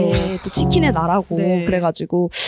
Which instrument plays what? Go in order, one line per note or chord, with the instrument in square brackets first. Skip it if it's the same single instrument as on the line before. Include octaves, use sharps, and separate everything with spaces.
[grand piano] C#2 C#3 F#3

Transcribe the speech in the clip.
예, 또 치킨 의 나라고 네. 그래가지고